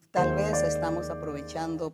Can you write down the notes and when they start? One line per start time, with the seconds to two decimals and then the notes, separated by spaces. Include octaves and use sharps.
0.17 D#2 D#3 G#3 C5
0.53 D5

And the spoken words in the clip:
tal vez estamos aprovechando